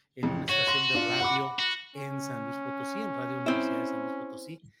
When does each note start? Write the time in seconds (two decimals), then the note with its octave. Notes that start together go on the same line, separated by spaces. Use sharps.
0.23 A1 F2
0.49 F#4 C#5
0.67 C6 A#6
0.94 D4 F4
1.20 F#5 B5 D6
1.59 F#4
1.96 C#4
3.46 C4 E4